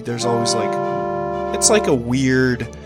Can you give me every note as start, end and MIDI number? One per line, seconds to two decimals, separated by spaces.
0.19 1.86 55
0.19 1.86 65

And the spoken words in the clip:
There's always like, it's like a weird